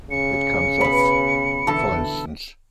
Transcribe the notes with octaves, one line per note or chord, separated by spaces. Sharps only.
C#3 C#7
B2 B3 B5
B2 D3 E3 A4 A5